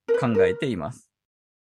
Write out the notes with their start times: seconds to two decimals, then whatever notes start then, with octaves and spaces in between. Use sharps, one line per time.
0.08 A#4
0.14 B4
0.35 A#4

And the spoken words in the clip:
考えています。